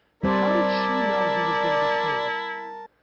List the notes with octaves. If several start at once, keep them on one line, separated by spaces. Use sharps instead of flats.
G3 C4 E4 A#4 C5 D5 A5